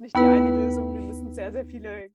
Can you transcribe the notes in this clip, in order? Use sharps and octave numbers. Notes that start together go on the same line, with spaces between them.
D#2 B3 E4 B4